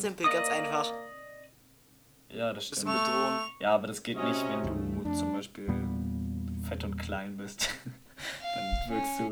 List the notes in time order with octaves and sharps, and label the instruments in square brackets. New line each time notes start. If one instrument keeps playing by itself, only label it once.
[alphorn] A#3 [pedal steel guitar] D5 D#5 D#6
[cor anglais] A3 [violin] C#6 F7
[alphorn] C3 [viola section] C#4 F#4 D#5
[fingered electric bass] C#2 G2 E3 [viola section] A3
[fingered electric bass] F2 [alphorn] D4
[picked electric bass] E2 A#2 G3 B3
[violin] F5
C#4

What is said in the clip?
simpel, ganz einfach. Ja, das Bisschen stimmt. bedrohen. Ja, aber das geht nicht, wenn du zum Beispiel fett und klein bist. Dann wirkst du.